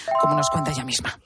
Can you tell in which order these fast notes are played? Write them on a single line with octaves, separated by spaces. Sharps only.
E5 G5 C6 E6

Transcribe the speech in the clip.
como nos cuenta ella misma.